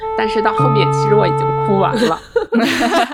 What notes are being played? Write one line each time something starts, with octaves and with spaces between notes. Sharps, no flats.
A4
C#3 D#6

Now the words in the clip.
但是到后面其实我已经哭完了。